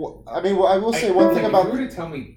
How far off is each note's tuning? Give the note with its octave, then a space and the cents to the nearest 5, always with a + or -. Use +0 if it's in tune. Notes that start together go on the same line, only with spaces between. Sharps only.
E4 +0 C#5 +0